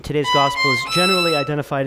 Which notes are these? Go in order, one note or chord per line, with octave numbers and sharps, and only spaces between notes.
B5
C6
E6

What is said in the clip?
today's gospel is generally identified